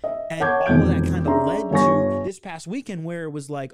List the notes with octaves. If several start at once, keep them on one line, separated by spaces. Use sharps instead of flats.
D#5 E5
C#5 F#5 A5 D6 G6 G#6
E1 F2 D#3 B3 G6 D7
C#4 D4 G#4 E5 A#5 C6
G1 G2 C#5 G#5 C#6 A#6